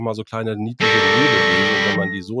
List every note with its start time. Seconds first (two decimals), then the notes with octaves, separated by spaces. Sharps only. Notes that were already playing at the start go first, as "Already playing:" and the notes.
0.81 G3 A4 A#4 C#6 A#6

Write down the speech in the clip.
mal so kleine niedliche Lebewesen und wenn man die so